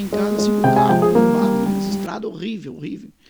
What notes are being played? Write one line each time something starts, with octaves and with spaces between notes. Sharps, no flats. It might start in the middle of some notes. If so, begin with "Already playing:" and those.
G#3
G#3
C3 G5
G#5
F3 G5
G#4
G3 A#3
G3
G3
G3